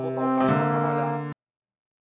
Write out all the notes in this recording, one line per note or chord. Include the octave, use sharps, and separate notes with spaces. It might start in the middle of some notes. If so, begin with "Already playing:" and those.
Already playing: C3
C4
C3
D3 A#3